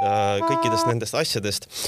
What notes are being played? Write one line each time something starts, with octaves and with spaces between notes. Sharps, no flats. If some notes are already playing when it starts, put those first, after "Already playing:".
Already playing: G5
E4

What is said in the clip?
kõikidest nendest asjadest.